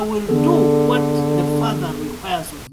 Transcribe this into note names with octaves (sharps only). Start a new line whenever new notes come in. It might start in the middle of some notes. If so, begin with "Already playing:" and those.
D3 B3 G#4 A4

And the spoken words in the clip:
will do what the Father requires of